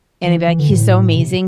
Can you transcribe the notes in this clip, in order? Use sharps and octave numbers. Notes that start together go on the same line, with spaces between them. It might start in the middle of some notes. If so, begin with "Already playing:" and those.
E3
E3
D3
A2
C3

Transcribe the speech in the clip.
And they'd be like, He's so amazing.